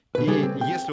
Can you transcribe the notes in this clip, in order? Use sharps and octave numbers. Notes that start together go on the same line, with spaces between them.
B2 B4
C#3 G3 G#4 A4
C4
G5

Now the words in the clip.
И если